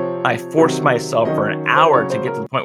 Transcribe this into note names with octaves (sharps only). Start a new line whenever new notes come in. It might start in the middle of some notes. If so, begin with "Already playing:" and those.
Already playing: C3 F3 C4 C#5
C3 D#3 F#3
D#3 F#3 C#4 D#5
C5
C#3 F#3 C#4 C#5
C5
A#4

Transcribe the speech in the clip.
I forced myself for an hour to get to the point